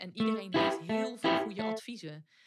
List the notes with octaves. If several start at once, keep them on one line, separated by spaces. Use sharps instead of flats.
A3
E4 G4 B4
A3
E4 G4 B4
A3